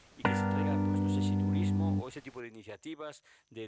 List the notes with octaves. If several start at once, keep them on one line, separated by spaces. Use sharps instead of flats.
G2 B3 D4 A#4